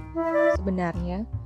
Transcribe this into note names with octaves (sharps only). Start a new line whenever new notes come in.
E4
E5
D5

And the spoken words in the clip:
Sebenarnya,